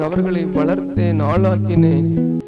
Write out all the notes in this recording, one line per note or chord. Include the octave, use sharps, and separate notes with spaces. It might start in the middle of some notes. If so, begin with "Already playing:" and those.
F#3
C#4
G#2
G#2
E3
B3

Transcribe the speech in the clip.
அவர்களை வளர்த்தேன். ஆளாக்கினேன்.